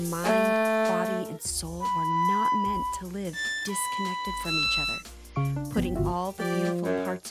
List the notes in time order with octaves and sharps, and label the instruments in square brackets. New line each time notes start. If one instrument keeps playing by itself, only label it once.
[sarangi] A3
[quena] B5
[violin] A6
B5
E6
[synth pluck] C#3 F5 C#6 D7
D4
G1 F3 B3 G5 B6
G1 D#2 F4 F#4 E5
[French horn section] F3 [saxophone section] G4 D5
[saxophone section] F#2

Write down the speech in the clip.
mind, body, and soul were not meant to live disconnected from each other. Putting all the beautiful parts